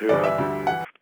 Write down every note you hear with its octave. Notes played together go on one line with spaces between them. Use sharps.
G1 G2 E3 D5
E5
D2 D3 G3
E3 F#5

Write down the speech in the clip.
Hörer.